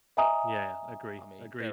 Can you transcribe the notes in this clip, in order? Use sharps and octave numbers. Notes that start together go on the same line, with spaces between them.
D#5 E5 G#5 A#5 D#6